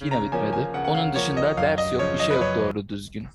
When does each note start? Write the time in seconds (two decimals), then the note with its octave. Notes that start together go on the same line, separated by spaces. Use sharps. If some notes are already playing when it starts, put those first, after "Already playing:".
Already playing: C#3
0.11 A#5
0.32 F3 A#3 C#4 G#5
0.53 G#5
0.74 C#3 F#5
0.84 F#5
0.95 F5
1.15 F3 A#3 C#4 C#5
1.37 D#5
1.57 F#2 F5
1.78 D#5
1.99 C#3 F3 C#5
2.20 D#5
2.31 B4
2.41 F#2 C#5